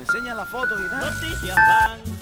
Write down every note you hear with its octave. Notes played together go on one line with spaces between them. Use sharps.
F6
F#6
A5 G6 A6